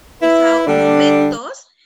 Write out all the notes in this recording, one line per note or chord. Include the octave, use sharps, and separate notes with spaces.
E4 B4
D3 G3 D4